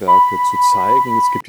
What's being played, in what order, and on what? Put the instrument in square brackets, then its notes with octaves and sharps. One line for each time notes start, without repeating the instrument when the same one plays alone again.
[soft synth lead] B5